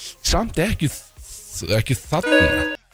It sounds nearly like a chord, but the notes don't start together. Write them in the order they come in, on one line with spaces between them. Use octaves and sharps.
B4 D#4 C#5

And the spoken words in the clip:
Samt ekki, ekki þarna